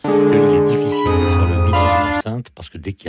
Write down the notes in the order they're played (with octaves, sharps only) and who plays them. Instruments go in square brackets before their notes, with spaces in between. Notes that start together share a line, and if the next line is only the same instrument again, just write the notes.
[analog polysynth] D3 G#3 [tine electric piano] D4 G#4
[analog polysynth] B5
F2 G#2 D#6
[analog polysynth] D4 F4 F5 [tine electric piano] B5